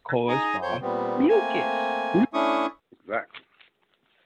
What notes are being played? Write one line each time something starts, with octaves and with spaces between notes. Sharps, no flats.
D#4 G#4 D#5 G#5 A#5 D#6
F2 C5 C#5 G6
A#2 G3 B3 C4
A3 A#3 C4 G#5
A3 C#4 D4 E4 C#6 D#6